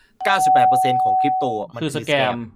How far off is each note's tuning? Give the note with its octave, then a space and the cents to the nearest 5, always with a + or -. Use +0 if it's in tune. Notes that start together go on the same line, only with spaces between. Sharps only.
F#5 +25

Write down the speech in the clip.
เก้าสิบแปดเปอร์เซ็นของคริปโตะมันคือ scam